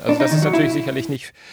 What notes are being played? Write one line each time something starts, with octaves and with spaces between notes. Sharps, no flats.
D4
D#4
D#3
F#3
E4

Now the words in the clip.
Also das ist natürlich sicherlich nicht,